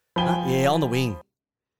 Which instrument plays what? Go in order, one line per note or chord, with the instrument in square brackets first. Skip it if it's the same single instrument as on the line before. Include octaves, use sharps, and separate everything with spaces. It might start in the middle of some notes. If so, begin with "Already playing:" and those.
[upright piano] F3 G7 [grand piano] G5 G#5 B5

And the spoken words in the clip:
Huh? Yeah, on the wing.